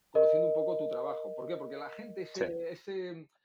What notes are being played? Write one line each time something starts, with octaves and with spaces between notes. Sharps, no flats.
A#4 D#5